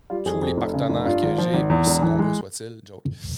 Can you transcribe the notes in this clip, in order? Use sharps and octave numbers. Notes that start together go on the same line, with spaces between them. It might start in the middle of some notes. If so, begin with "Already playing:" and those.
G3 F4
F2 G#4
F2
F1
C#3
F1
G2 F4
G#1
F3
G#1
E2
E1
E3
G#3